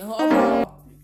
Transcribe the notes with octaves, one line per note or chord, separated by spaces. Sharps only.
D#4
G3 A#3 C4 C#4 G4